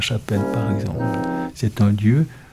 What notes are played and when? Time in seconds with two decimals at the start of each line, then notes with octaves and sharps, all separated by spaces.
0.32 C2 C3 G3 A#3 C#4
0.95 C#2 C3 F3 C4 D#4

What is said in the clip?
chapelle, par exemple. C'est un lieu